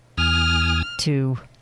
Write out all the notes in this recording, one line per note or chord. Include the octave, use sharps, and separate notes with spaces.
E2 G#5 D#6 F6